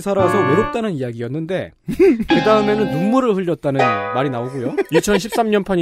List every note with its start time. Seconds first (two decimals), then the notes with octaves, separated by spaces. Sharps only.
0.19 A2 F#3 D4 F4 C#5
2.30 C#2 C4 G#5
3.79 G#4 B4 C#5 D#5 F5 G5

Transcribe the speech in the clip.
살아서 외롭다는 이야기였는데 그 다음에는 눈물을 흘렸다는 말이 나오고요. 2013년판이